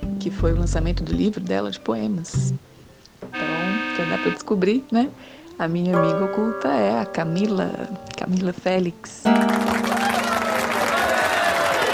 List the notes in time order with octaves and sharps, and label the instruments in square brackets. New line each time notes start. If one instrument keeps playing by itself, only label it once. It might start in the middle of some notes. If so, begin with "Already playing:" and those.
[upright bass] G3
F#1
C4
C3 F#3
[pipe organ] B3 D#4 C5
[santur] G3 C#5
[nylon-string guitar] G#3 A#3 G4 E5 F#5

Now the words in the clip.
que foi o lançamento do livro dela de poemas. Então, já dá para descobrir, né? A minha amiga oculta é a Camila, Camila Félix.